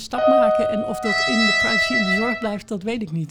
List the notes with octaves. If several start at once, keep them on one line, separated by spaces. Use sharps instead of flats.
D#5 F#5
E5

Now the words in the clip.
stap maken. En of dat in de privacy in de zorg blijft, dat weet ik niet.